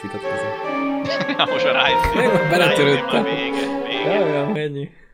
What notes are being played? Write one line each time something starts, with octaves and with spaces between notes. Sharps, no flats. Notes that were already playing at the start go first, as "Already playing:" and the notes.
Already playing: G4 A4
C#5
C#4 D#4 D5
C4 D4 C#5
A#3 C5
A3 A#4
A#3 C5
A#3 C4 B4
B3 C#4 A4
G#4
D4 E4 G4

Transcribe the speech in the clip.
vitatkozom. ja, most már rájöttél. Rájöttél már vége, vége. Ja, ja, ennyi.